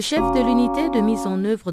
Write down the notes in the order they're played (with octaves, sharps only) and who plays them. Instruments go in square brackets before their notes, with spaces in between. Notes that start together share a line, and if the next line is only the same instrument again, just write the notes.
[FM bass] F1 [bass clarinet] C#4 [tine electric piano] F#4 [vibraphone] F5 A#5 D6